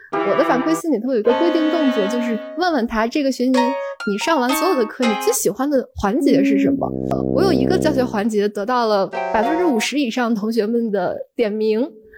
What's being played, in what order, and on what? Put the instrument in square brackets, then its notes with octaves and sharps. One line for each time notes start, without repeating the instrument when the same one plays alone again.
[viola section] E3 [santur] E4 G4 F5
[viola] B3 C#4 [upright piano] C5 A5 [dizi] D#5
[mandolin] C#5 D#5 A#5
F6
A#5
D#4 A5 C#6
C4 G#4 D#5 G5
[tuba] C#4
C2
[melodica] F#3 [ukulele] G4 C5 G5 [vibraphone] E5
[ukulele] F#4 B4 F5 [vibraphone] F#5 A#5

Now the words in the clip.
我的反馈信里头有一个规定动作，就是问问他这个学年你上完所有的课，你最喜欢的环节是什么？呃，我有一个教学环节得到了百分之五十以上同学们的点名。